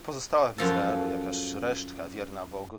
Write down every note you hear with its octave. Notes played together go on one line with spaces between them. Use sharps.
F#2 F3 A4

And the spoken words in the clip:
pozostała w Izraelu jakaś resztka wierna Bogu,